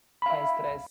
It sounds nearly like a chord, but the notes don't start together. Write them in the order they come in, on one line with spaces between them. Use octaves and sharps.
B5 F5 E5